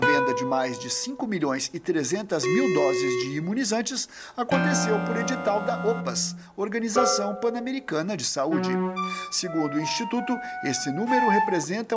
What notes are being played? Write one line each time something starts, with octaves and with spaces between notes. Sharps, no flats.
B4
F#4 C7
F#2 F3 B3 C#4 D4 F5 G5
G#4 B4 C5 F#5
F#3
D6
E5
A#5
F#5
G#5 A5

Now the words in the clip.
venda de mais de 5 milhões e 300 mil doses de imunizantes aconteceu por edital da OPAS, Organização Pan-Americana de Saúde. Segundo o Instituto, esse número representa